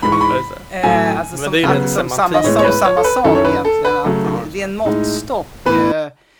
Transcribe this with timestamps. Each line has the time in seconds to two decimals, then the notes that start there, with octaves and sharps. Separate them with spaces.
0.02 G#2 E3 G#3 B5
0.12 C#6
0.21 B5
0.83 A2 F#3 A3 E4 G#5
1.63 C#3 F#3 B3
2.34 D#5
2.44 A2 G#3 B3 C#5
2.59 C#5
2.65 B4
2.84 C#5
2.97 A4
3.04 B4
3.24 F#2 D#3 F#3 C#4 E4 A4
3.35 C#5
3.45 B4
3.65 A4
3.85 B4
4.05 C#3 F#3 A3
4.85 A2 G#3 D#4
5.66 A2 E3 B3 B4